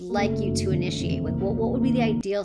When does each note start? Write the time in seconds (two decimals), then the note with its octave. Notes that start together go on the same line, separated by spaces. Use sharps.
0.10 A#3
0.17 F#1 A3
0.44 F#2 D#3 F#3
0.71 G1
0.98 F2 C3 E3
1.25 C2 A#3
1.53 B2 F#3
1.80 G#1 A#3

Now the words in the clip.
like you to initiate like what, what would be the ideal